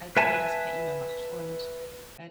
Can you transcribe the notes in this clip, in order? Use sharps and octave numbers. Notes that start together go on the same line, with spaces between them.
B4 E5 G#5 A5